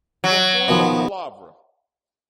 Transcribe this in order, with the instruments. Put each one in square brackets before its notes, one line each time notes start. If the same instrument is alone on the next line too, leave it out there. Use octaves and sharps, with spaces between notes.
[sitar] F#3
[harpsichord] B2 D#3 F3